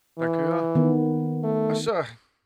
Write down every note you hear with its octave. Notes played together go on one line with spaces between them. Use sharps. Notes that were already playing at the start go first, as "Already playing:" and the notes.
E3
D#3 B3
A3